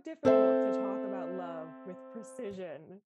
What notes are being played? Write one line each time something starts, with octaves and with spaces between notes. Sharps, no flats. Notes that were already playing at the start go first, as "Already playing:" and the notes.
C4 A4 C5 E5